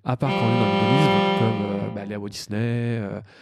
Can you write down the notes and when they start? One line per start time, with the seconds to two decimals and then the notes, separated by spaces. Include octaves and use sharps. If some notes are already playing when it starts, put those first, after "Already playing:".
0.23 F3 G3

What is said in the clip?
À part quand on est dans l'hédonisme, comme euh, bah, aller à Walt Disney, euh,